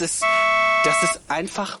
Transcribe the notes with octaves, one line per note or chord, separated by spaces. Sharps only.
E5 C#6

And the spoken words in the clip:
ist das ist einfach